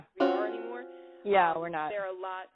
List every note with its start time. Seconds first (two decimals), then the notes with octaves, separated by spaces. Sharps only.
0.20 C4 C#4 F4 F#4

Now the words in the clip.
think we are anymore. Yeah, um, we're not. They're a lot.